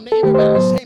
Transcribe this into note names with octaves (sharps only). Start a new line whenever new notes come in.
A4
D#3 A3 G4
C5
D#5
A2 F#3 B3 C5